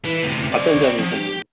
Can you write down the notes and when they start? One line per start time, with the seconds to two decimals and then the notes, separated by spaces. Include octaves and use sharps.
0.05 E3
0.23 D2 C3
0.52 C5 D5
0.84 C4
0.99 F3
1.11 G4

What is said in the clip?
어떤 네. 점이 좀